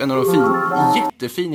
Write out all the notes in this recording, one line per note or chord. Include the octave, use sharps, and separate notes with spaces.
G4 G#4
F3
C4 C#6 E6 F6
A6
D#4 C#5 F#5 A5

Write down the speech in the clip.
en av de fin, jättefin